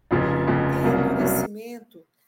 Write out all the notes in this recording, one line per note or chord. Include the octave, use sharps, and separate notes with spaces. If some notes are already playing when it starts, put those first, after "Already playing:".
F1 F2 C#3 F3
F1 F2 C#3 F3
C2 C3 F#3 A#3 C#4
C2 C3 F#3 A#3 C#4